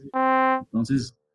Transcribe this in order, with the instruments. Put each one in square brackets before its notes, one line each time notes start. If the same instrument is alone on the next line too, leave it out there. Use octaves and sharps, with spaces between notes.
[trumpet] C4